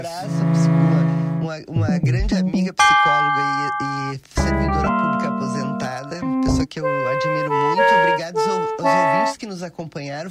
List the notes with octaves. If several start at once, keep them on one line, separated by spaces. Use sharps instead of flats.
C#3 E3
G#2
F3
B2
F#1
F#3
F#3
G#5 D6 G6 C7 G7
C#2 C#3 G3 G#3 E4
G4
G3 G#3 A#3 E5 F5 C6
C4
F#1 D2 C3
C5
A4 B5
A#4 C#5 A#5
A4
C#4 E5 A5